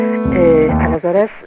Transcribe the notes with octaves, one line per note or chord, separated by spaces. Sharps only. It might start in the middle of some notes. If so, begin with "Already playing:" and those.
Already playing: A3 B3
C2
D#2